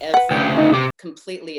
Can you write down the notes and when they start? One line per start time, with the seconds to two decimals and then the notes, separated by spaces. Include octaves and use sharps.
0.14 B4 F#5
0.31 D2 C#3 G5
0.57 D#4
0.73 C3 D6